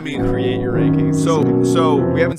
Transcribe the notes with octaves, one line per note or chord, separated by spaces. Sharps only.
A1 A2 F#3 B3
G#1 F#2 D#3
B1 B2 F#3 A#3 C#4
F2 C3 E3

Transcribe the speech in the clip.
mean- create your rankings? So week? so we haven't